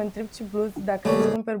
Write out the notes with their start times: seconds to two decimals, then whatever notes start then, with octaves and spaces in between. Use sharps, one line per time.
1.05 D#2 C#3 G3 A3 C#4
1.20 G#2 C#3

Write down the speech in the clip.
întreb ce bluză, dacă să-ți cumperi